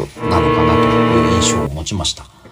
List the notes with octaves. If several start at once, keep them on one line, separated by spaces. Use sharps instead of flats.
A#2 D#3 E3 A3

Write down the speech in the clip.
なのかなという印象を持ちました。